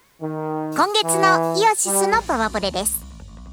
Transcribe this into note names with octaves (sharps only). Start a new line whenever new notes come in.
D#3
E3
G3